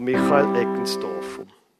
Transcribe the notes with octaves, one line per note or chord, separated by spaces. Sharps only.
G3 C4 E4